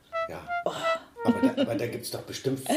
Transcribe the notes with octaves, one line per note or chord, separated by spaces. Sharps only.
E5
F5
E5
A#4